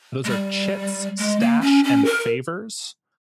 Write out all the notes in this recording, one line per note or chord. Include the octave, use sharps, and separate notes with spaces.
G#3
G3
G#3
A#3
C#4
C#4
A#4